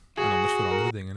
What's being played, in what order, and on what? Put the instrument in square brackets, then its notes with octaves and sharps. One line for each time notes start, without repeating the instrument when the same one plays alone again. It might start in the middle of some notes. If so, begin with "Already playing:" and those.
[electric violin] F#4 [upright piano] G#4
[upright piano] A#4